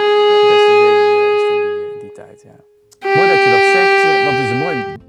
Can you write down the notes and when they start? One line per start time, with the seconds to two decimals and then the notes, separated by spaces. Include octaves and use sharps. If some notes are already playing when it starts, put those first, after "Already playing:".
Already playing: G#4
3.06 G4